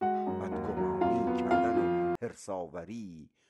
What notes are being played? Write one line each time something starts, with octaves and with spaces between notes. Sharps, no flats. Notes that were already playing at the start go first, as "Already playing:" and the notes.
G#3 F#4 F#5
F#2
D#2
F#3
F2 F4 F5
B3
F2 F4 F5
F3